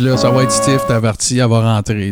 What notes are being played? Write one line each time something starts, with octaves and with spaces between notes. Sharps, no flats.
A2 G#3 C#4 C#5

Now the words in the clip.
Là. Ça va être stiff, t'as averti, elle va rentrer.